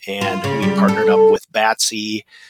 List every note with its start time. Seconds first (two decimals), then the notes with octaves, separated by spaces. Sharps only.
0.21 F4
0.44 C#3
0.62 G3
0.88 A4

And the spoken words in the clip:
And we partnered up with Batsy.